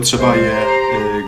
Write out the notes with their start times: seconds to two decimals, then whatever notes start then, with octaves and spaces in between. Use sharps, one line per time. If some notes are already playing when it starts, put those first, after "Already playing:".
0.17 C2 C3 G#3 C5
0.51 G4 A#5 D7